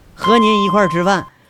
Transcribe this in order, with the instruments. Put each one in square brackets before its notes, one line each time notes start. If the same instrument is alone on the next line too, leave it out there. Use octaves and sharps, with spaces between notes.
[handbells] C6